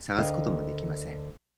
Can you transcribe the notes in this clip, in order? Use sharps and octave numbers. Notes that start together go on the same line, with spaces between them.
D2 D3 A#4 D#5 F5 G5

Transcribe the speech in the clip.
探すこともできません。